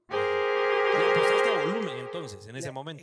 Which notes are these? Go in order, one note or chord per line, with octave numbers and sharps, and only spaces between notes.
G4 G#4 A#4 C5